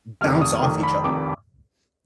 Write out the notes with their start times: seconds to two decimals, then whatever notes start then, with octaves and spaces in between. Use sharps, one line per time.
0.21 F1 F2 D#3 F6
0.41 D#6
0.63 F1 F2 D#3
0.83 B5
1.04 F1 F2 D#3 D6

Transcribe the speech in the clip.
bounce off each other more.